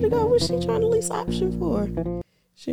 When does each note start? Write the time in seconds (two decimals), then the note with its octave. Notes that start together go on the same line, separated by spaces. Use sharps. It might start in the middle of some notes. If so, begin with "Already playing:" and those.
Already playing: F1 E2 C3
0.11 D3
0.41 E3
0.49 F3
1.28 A#1 A#2
1.97 E3
2.06 F3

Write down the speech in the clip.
to go. What's she trying to lease option for? She